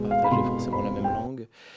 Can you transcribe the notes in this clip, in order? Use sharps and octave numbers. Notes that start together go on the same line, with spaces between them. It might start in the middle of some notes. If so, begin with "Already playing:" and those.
Already playing: B2 G#3
F5
B5
B2 C6
C4 B5
G5